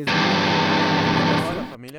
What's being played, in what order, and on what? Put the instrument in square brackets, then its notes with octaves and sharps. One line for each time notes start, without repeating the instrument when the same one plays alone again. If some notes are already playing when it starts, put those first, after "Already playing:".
[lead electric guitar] E2 G2